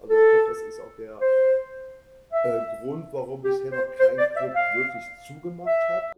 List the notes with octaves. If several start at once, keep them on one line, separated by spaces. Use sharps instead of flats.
A4
C5
E5
G4
C5
C5
D5
E5
F5
E5